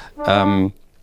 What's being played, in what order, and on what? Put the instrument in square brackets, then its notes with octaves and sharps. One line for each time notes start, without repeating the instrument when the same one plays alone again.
[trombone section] D4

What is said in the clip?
Ähm,